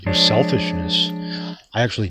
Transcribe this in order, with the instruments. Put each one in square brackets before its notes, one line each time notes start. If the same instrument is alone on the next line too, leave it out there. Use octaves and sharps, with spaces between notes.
[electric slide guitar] F3 G#3 D4 C#5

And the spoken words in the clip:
you know selfishness. I actually